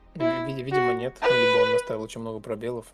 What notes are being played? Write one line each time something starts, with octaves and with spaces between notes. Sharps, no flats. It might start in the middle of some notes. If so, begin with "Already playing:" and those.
E4
F#4
B4